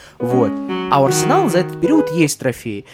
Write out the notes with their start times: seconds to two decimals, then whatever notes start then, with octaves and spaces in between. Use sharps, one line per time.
0.20 B3
0.30 G#3 C#4
0.69 F#3
1.07 D#3 F#4
1.84 B4
1.92 G#4
1.98 B4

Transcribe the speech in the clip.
Вот. А у Арсенала за этот период есть трофеи.